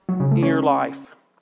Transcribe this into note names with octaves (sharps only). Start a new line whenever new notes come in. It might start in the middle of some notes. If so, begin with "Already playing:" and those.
F#3
C#3
A3
C#4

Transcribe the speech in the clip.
in your life.